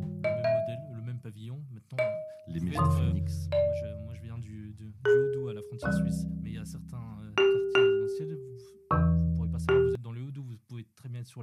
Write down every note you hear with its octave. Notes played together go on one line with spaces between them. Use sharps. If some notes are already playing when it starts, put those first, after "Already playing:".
Already playing: G2 D#3 G3
D#5
E5
D#5
F2 C3 D#3
D5
G#4
D2 C#3 E3 G3
G4
G4
E2 C#3 E3
G4